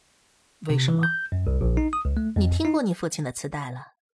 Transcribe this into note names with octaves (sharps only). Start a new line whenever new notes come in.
C3
E3
G6
F#2
C2
A#1
D#4
D#6
C#2
A3
F2
D#4